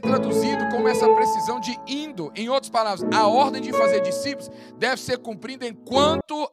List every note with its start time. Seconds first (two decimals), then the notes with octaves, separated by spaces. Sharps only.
0.03 A1 A2 G#3 C#4 B4
0.29 A4
0.53 G#4
0.78 A4
0.88 B4
1.00 A4
2.98 B2 F#3 A3 D#4 A4
3.73 C#5
5.94 F#2 E3 G#3 C#4 F#4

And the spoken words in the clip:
traduzido como essa precisão de indo. Em outras palavras, a ordem de fazer discípulos deve ser cumprida enquanto